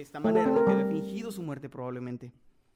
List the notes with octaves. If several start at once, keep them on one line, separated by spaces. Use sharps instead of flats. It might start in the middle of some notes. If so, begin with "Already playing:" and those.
A3
A4
C4
A#4
G3